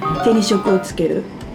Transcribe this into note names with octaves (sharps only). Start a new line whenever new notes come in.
G4 G5 D#6
C#5 F5 F#5
A#3 D4
D#3 G#3 D#6
B3 A#4 B4 D5 F5 A#5